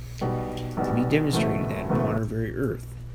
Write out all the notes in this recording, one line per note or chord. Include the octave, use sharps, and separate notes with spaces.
B1 B2 G3
B1 B2 G3
F#1 E2 B2 A3
F#1 E2 B2 A3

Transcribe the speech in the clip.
It can be demonstrated that upon our very earth,